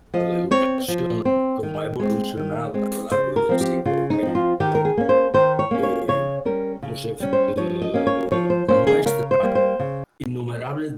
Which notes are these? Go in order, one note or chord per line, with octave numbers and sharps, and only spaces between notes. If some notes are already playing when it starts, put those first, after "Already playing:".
F3 D#5
C4 C#5
F3
C4
D#3
G#3 C4
D#3
G#3 C4
C#3 C5
A#4
F3 C4
G4
C#3 F4
D#4
F3 C4
F4
D#3 G4
A#4
G#4
A#3 C#4
C5
D#3 C5
C#5
A#3 C#4
C#5
C#3 C#5
G3 C#4 A#4
C#3
G3 C#4
C5
F3 C#5
D#5
A#3 C#4
C#5
F3 C#5
C5
A#3 C#4 C5
G#4
C#3 A#4
C5
G3 A#3
C5
C#3